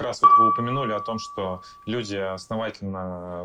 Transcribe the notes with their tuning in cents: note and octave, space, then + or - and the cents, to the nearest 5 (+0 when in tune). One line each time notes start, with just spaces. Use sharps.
D6 -35